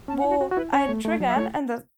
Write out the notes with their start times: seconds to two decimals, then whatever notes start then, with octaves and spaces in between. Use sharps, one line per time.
0.08 C#4 A5
0.19 F#5
0.24 E4
0.30 F#4
0.41 F#4
0.51 F#4
0.57 E4 B4
0.72 C#4 C#5
0.89 A3
1.05 A3
1.20 F#3
1.28 E5
1.36 A3 C#5